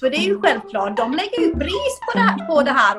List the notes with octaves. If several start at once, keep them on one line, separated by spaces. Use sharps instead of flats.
G#3
G4
G4
A5
E4
D#2
B5
A5
G3
E5
B3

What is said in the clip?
För det är ju självklart, de lägger ju pris på det, här, på det här